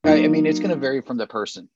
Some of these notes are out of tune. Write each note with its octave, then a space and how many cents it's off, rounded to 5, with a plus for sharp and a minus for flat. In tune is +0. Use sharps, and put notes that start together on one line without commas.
F#3 +15 A#3 +0 D#4 -25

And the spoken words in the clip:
I, I mean, it's going to vary from the person.